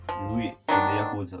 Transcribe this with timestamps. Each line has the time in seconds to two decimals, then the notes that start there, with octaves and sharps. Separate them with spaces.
0.09 F3
0.68 D#3 F#3 D4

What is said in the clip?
di lui and the Yakuza